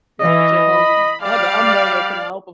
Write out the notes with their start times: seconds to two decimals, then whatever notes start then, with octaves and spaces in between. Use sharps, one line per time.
0.21 E3 D#5
0.72 B5
1.23 G3 D5 F5